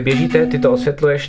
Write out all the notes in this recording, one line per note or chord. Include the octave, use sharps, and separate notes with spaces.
B3
B3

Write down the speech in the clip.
běžíte, ty to osvětluješ,